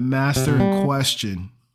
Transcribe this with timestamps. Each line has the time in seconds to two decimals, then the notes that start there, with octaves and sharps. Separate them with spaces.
0.36 C3
0.48 B2
0.60 G3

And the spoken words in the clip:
master in question